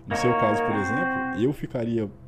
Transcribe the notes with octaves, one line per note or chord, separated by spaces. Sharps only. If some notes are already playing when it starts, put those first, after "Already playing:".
A#3 D#4 F#4 A#4 C#5
C4 F#4 C5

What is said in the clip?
no seu caso, por exemplo, eu ficaria